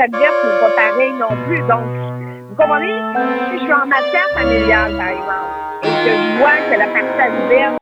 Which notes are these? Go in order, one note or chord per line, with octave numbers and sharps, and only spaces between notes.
F4 C#5 D5
B2
A3 A4 G5
B3 C4 F#5 G6
D5 A6
C#2 E4 C#5 F5 B5 F6
D#3 G#4
D#3 F#3 F4
B2 C4 E4 G#4
A#2 C4
B3 C#4 D#4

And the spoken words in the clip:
adverse n'est pas pareille non plus. Donc, vous comprenez? Si je suis en matière familiale, par exemple, et que je vois que la partie adverse